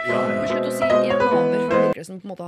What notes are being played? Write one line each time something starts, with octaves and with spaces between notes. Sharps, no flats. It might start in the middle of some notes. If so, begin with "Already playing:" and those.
Already playing: E5
B2 G#3 C4
B2 G#3 C4
E5
B2 G#3 C4 D#5
C#5
B4
E3 G#3 B3
E3 G#3 B3 C5